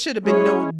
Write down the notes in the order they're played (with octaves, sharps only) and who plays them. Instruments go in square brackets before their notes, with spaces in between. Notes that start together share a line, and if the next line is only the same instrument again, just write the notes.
[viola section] G#3 C#4 E4 G#4 C#5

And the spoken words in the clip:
should have been no-